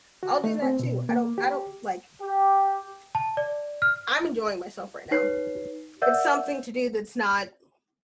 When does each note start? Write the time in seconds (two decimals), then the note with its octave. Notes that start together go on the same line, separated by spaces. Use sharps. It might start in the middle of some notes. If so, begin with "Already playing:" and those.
0.23 F#4
0.44 A3
0.62 C4
0.79 B2
1.09 A#3
1.38 G4
2.21 G4
3.15 A5
3.37 D5
3.82 F6
5.11 D#4 B4 C#5 C7
6.02 A#4 D5 E5 F#5 E6 G6